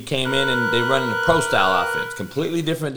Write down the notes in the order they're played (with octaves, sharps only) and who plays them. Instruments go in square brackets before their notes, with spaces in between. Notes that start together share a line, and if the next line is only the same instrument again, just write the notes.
[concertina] A#4 B4 F#6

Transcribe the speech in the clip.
came in and they run in a pro style offense, completely different